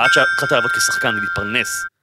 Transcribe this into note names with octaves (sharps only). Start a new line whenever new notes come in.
F6 G6 C#7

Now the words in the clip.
עד שהתחלת לעבוד כשחקן ולהתפרנס.